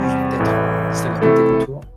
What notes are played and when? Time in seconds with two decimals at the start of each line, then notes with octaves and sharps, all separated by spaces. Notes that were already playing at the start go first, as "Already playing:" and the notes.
Already playing: E2 C3 G3 C4
0.39 A1 A2 E3 A3
1.21 C3 A3 E4 A4